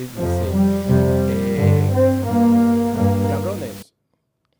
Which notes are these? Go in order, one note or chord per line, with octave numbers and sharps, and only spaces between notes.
F2 C3 F3
G3
F2 C3 G3
G2 D3
C4
G2 A#3
G2 A#3